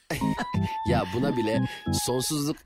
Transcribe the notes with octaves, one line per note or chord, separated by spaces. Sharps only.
D#3 G#3 C4 A#5
B5
G2 E3 G3 A5
F2 C#3 E3 G3 B3
E3 G#3 B3 D#4
B2 G3 C4 G#5
F#2 D3 G3 B3 E4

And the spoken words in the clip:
ya buna bile sonsuzluk